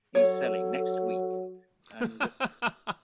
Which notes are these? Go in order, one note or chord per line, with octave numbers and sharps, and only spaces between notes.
F#3 A4 C#5